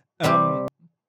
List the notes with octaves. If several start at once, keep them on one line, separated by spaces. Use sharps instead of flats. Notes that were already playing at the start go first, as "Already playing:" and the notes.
C3 G3 C4 G4